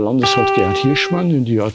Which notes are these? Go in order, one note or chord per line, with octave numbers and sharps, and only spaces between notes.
G4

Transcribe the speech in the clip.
Landesrat Gerhard Hirschmann im Jahr